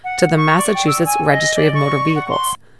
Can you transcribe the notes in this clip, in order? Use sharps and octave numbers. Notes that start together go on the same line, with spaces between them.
F#5
C#6
D5
G5
E6
G#5
D#5
D5
C#6
F#5
C6